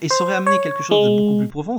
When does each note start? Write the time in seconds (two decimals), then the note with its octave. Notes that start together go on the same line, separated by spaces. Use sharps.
0.10 C5
0.46 C#5
0.91 G#3